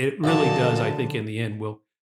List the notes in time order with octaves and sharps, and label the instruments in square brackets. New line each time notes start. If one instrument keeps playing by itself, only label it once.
[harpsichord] F#2 A#2 D6 [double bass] D3 F3 [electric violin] D#4 A5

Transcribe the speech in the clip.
it really does. I think in the end will